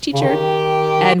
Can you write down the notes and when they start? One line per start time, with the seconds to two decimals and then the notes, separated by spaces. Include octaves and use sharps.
0.13 C#3
0.20 D#3 G4